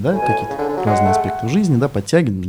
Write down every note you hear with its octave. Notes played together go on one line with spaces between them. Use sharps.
A2 G#5
B2
A2
C#3
D3
D3
F#3
G#3 F#5
A3